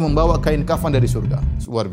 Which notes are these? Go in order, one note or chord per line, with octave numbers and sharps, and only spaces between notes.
G1
C#3
F3
F#2
A#2
E4
C#3
D2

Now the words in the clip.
membawa kain kafan dari surga. Luar